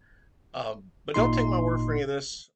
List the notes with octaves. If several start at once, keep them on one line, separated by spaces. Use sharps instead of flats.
G#1 A#2 D#4 C6